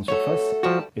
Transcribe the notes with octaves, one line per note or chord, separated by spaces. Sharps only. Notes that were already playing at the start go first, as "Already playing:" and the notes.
A3 F#4 A4 C#5
F3 G3 F#4 G5 A5